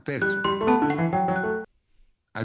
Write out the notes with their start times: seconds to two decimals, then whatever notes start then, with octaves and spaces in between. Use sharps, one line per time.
0.22 G3 F#6
0.44 G3 C6
0.61 A3
0.67 B3 A5
0.82 D3
0.90 F#5
0.98 E3
1.13 F#3 G5
1.28 F#3
1.36 F#6
1.43 A3